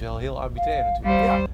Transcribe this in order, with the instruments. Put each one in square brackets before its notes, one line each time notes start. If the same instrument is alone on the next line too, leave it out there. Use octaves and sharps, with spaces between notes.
[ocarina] F5
[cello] G3 C5 [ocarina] F5